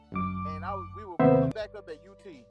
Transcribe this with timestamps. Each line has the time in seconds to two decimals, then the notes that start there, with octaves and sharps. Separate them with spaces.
0.12 G1 F#2 D6
1.19 D#2 C3 B3 C5 E5